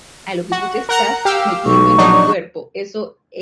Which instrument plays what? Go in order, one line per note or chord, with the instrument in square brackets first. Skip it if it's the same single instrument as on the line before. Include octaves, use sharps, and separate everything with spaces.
[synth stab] F#4
A#4 F#5 A#5
G4 F5 E6
[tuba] B1 [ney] C#6
[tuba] A#1 [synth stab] F#3 D4 D#4